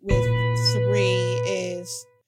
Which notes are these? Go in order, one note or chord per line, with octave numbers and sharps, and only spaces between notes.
A#2 E4 B4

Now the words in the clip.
with three is,